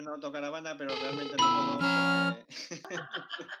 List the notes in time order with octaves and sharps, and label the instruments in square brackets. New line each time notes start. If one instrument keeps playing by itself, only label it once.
[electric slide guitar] G#4 A4
[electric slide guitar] B3 E4 A4 [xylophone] B5 E6
[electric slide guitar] F3 A#5 [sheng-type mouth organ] C#4 F6